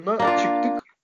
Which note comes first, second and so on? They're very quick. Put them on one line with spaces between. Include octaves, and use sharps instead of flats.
A#3 D4 A#4 F4